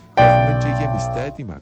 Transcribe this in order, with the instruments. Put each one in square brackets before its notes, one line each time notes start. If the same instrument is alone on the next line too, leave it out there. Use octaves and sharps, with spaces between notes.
[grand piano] B1 D5 G5